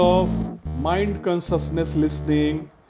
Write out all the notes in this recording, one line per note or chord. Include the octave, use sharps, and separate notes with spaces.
A#1 F3 A3
D#2
D2